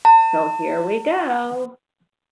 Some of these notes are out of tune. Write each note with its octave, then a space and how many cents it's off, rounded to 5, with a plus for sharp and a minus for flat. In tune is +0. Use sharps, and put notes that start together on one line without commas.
A5 +40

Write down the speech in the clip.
So here we go.